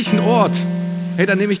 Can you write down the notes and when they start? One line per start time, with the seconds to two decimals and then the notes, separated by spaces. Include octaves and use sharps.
0.06 F3 G3 D#4 B4 D5 D#5